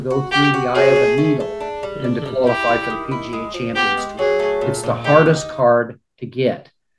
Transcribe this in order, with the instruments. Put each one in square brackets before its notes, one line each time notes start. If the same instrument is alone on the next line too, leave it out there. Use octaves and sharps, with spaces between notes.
[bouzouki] F#4
[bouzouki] F#4 [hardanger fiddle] G4
[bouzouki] F#4
[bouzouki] F#3 [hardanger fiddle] G#4
[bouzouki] A3
A3
A3
D4
G3
D4
G3
[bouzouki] E4 [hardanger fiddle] G4
[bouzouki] E4
D#3
E4
G#3
F3
[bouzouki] B3 [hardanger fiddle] G4
[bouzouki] G#3
[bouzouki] F#3 [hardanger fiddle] G#4
[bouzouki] A3
A#2
A#2
[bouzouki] D#4 [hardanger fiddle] G4
[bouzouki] D#4